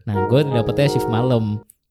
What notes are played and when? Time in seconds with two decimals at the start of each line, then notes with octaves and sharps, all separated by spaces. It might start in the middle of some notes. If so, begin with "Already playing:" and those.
0.13 G#2 D#3 F#4 A#4
0.48 D#4 G#4
0.82 F#4 A#4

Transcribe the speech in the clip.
Nah gue dapetnya shift malam.